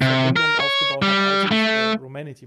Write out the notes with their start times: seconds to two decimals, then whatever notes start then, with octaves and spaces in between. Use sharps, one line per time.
0.02 C3
0.36 A#4
0.60 C#5
1.02 G3
1.51 A3